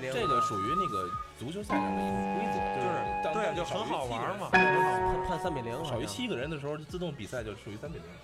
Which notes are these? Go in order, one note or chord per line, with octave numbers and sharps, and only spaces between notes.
D#6
G2 G3 D4 G#5 C6
F#3 F#4 G#6 D#7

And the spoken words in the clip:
这个属于那个足球赛上的一种规则，就是对，就很好玩嘛，很好玩。判三比零，少于七个人的时候，自动比赛就属于三比零。